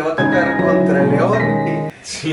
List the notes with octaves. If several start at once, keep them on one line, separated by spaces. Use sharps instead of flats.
C#3 G#3 D#4 G#6
A#6
A#6
F#3 C#4 E4 A#6
B2 G#3 C#4
A#6
D#3 G#3 C#4 B6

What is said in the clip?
va a tocar contra el León y Sí.